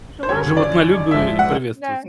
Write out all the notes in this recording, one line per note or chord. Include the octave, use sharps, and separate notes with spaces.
C5
F#2 D3 G3 C#5
D5
G#2 F3 G#3 E5
F#5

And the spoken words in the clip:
животные... Животнолюбие Да. приветствуется.